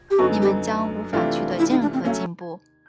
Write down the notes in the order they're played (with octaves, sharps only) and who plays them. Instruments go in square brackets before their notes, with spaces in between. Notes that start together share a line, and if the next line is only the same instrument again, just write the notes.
[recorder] G4
[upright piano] F#2 D3 F#3 B3 D#4 [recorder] F#4
[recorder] G4
[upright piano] C3 E3 A3 D4 F4
[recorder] E4
D#4
D4
C4
[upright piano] F#3 A3 C#4 [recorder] A#3